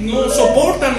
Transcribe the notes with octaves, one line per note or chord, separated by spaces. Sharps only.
A4
B4
D5
E5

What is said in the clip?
no soportan